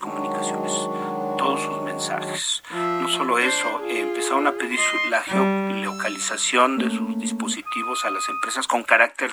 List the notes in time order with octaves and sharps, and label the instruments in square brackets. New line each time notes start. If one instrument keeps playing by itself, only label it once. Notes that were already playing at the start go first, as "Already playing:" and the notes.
[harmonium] D#3 F#3 G#3 D4 F#4
[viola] F3 E5
D4 C5
F4 G#4
D#5 C6
[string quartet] G3
E6
[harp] A3 A#3 C#4
[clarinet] D#6